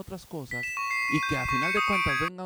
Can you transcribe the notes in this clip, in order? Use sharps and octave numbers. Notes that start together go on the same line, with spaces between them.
B6
E7
C#6
C7
D#7
G6
C7
C#6
C#7
D#6
D7
G#6